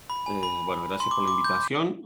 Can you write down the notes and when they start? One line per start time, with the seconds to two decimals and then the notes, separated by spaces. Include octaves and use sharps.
0.10 B5
0.26 G#5
0.43 B5
1.00 C6
1.11 D6
1.28 D6
1.44 G6